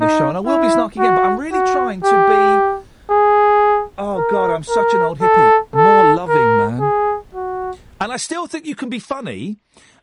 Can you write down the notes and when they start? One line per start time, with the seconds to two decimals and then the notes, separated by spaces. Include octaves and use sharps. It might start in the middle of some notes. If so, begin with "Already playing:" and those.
Already playing: D#4
0.46 E4
0.99 F#4
1.52 F#4
2.04 G4
3.10 G#4
4.16 A#4
4.69 A#4
5.21 A4
5.75 A4
6.28 A#4
6.80 G#4
7.34 F#4